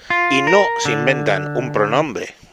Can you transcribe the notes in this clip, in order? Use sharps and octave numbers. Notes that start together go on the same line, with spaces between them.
F4
A#4
D3